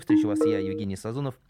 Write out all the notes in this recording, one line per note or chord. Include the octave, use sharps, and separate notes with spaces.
D#4
A#4